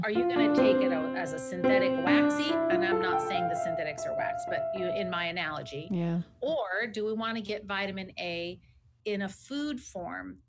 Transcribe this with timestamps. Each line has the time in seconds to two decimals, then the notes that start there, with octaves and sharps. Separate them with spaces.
0.15 F4
0.36 D4
0.58 C4
1.64 C4
2.07 D4
2.49 E4
2.70 F4
2.92 A4
3.13 G5
3.34 F5
3.56 E5
3.98 E5
4.19 F5
4.47 E5
4.76 E5